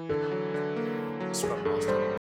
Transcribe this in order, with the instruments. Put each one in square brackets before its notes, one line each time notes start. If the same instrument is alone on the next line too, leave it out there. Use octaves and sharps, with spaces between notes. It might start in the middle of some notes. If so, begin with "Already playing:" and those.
Already playing: [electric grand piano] E3
[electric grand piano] D3 [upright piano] A4
[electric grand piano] F#3
D3
A#3
D3
F#3
[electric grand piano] A1 [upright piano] G#4
[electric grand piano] G2 [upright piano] A4
[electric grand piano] G3 [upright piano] C5